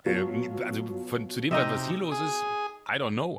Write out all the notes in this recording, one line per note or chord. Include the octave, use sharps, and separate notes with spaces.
B2 F#3 F4
C3 D#4 D#5 E5
G#4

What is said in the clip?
ähm, also von zu dem was hier los ist, I don't know.